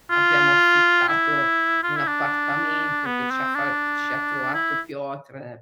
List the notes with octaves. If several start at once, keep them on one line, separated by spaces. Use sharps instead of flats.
F4
E4
F4
E4
D4
B3
C4
D4
E4